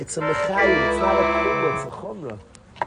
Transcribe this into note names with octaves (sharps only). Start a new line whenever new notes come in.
A4 A#4 C5 D5
C#2 A#3 E4 A4 B4 D5 B6 C#7
C4 C#5 A#5 D6 E6
C#3